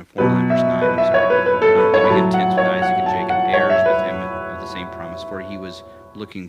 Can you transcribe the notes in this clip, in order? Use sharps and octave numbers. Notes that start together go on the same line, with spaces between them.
B2 F#3 B4
E5
B4
E5
C#5
B4
B4
A4
B4
C#5
B5
A2 F#3 A5
F#5
C#5
F#5
A5
F#5
C#5
E5
B4